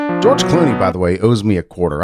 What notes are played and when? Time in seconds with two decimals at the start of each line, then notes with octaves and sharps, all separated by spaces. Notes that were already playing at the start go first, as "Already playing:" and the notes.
Already playing: D4
0.09 F3
0.23 B2
0.39 F#3
0.55 B2
0.71 B3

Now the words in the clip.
George Clooney, by the way, owes me a quarter.